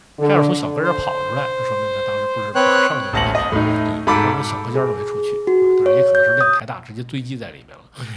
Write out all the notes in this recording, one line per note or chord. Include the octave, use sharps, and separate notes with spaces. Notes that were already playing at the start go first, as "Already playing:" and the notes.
D3
C5
C4 B4 C#5 G5 F#6
A1 D2 A5 A#6 C#7 F#7
D#5 A5
A2 D#4
G#2 A4 B5 D6
G#4
F#4
C#5
G6
D#6